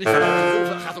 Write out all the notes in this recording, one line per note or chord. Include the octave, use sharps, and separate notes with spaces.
A2
D3
F3